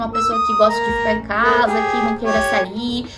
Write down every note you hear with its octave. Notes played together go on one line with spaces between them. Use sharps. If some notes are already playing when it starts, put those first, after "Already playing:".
E6
D#6
A#3 A#5
A3 A#3
G4 G#4
G4 C#5